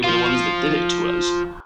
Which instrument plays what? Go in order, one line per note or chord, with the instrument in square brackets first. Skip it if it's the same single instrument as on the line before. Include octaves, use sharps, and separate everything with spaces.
[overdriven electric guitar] F3 F4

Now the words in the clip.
were the ones that did it to us.